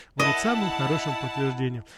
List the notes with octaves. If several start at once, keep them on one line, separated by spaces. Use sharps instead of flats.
E4 D#5 F#5 A5